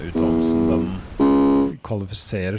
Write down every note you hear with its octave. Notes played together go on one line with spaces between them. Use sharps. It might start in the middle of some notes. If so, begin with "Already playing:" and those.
E2
C#2